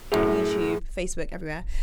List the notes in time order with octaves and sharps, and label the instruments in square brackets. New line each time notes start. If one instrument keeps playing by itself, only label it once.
[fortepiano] F#2 A2 [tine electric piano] G#4